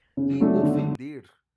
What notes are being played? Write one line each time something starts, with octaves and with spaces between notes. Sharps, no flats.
C#3
F#3 A3 D4
D3